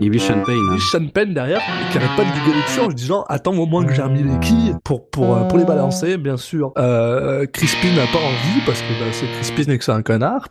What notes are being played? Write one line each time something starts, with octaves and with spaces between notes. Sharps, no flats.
G2
D6
G5 A5
F3 F#4
C#3
D3
B4 A#5
C3
C3
E2
F#3
A#2 D#4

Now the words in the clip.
Il vise Sean Payne. hein. Et Sean Penn derrière, mais qui arrête pas de lui gueuler dessus en lui disant attends au moins que j'ai remis les quilles pour pour euh, pour les balancer bien sûr. Euh, Crispin n'a pas envie parce que bah c'est Crispin et que c'est un connard,